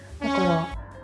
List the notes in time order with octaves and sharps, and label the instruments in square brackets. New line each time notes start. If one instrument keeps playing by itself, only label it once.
[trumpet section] C#4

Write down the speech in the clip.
だから